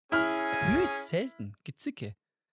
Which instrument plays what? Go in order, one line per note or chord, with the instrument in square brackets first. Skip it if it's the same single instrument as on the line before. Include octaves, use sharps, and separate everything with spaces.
[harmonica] C#4 G#4 G#5 [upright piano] E4 F6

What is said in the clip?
höchst selten Gezicke.